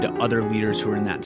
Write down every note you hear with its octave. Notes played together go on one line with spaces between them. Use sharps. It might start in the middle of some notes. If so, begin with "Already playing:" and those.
Already playing: F2 D3 F3 F#4
G4
G#4
F2 D3 F3 G#4
G4
F#4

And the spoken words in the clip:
to other leaders who are in that